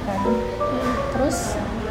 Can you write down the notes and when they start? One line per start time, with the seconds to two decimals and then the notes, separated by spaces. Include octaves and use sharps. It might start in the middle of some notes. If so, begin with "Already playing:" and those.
0.18 B5
0.25 F#4 A#4 B4 D5 A#5
0.60 D5 D6
0.85 D6
0.97 C#5 C#6
1.14 G5 G6
1.32 F5 F6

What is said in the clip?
kan terus